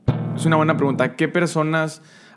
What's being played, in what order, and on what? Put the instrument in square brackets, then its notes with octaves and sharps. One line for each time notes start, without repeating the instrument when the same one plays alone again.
[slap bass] A#2 D#3 F3 A3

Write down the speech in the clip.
Es una buena pregunta. ¿Qué personas,